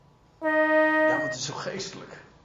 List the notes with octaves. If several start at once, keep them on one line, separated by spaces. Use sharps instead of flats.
D#4 D#5